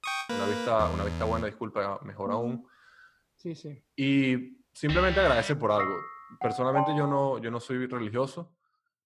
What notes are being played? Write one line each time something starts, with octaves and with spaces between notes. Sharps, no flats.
G5 C#6 D#6
A#3 B4
E2
A#3
C#2 G3 A3 C4
C#6 D#6 E6 A#6 C7
F#5
D5 G5 A5 C6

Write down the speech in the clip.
una vista, una vista buena, disculpa, mejor aún. Sí, sí. Y simplemente agradece por algo. Personalmente yo no, yo no soy religioso,